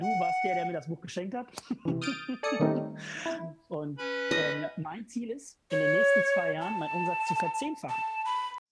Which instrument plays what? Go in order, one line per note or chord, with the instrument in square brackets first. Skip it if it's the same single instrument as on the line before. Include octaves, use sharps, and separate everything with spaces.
[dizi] F#5
[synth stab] C3 E3
D#6 F6 G6 A6 D7
A4 D5 G#5 D#6 C#7
D#3 G3 A3 C4 C#4 D#4
E4
[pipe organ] C#4 B4 B5
[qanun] D#5
[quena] C#5
A5
A5
B5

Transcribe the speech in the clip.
du warst der, der mir das Buch geschenkt hat. und ähm, ja. mein Ziel ist, in den nächsten zwei Jahren meinen Umsatz zu verzehnfachen.